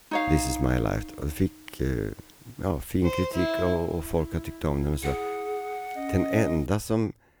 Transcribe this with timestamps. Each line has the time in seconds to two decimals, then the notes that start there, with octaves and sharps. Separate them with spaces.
0.11 D#4 C#5 F5
3.04 C5
3.34 E4
3.97 E4
5.03 G#4 F#5
5.95 C#4 D#5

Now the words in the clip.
This is my life. Och fick eh, ja, fin kritik och, och folk har tyckt om den och så. Den enda som,